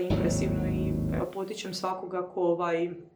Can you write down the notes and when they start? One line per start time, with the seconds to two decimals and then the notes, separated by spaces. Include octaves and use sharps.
0.10 G#1 D#2 A2 F#3